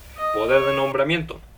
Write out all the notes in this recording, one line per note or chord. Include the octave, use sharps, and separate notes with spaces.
D#5
C#5